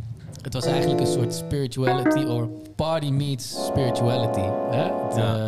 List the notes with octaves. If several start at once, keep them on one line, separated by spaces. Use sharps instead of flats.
D3 E3 B3 D4 F4
F#4
D#4
F#3 G#3 A3 B3 C#4 F4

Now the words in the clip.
het was eigenlijk een soort spirituality, or party meets spirituality. Hè? Het, Ja.